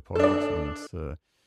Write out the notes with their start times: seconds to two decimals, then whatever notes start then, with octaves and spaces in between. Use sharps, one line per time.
0.15 A4
0.19 D4
0.23 D5